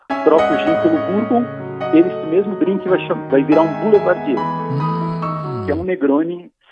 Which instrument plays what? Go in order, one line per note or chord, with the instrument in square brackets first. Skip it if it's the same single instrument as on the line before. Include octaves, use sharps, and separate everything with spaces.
[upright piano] C#4 E5 G#5
G#3
D#5 F#5
C#4
D#5 F#5
A2
C#4
C#4
C#3
F#3
F#3 D#5 F#5
A3
A3
F#3
D#4
D#3
D#3
D#3
G#3 E5 G#5
D#3
G#3 E5 G#5
B3
E3 G#5 B5
A3
A3 B5 D#6
E4
D#4 C#6 E6
F#3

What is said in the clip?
troca o gin pelo bourbon, esse mesmo drink vai, vai virar um boulevardier, hum. que é um Negroni